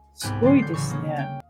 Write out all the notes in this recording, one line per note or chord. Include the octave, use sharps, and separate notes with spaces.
C2 G#2 B3 G5 G#5 F#6
A1 D3 F#3 D5 C6 C7
G6 C7
A1 C#3 C#6
A#3 C#4
G5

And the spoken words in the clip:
すごいですね。